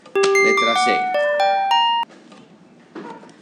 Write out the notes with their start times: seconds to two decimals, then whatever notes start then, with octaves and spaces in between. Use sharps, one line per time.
0.16 G4
0.35 C7
0.57 D6
0.76 F#5
1.14 D5
1.40 G5
1.71 A#5